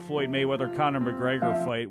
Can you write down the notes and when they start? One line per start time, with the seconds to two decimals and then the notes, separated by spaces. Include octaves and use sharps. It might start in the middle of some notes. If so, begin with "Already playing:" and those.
Already playing: F3
0.17 C3
0.59 F4
1.01 C4
1.42 F3 F5
1.50 E5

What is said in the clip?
Floyd Mayweather Conor McGregor fight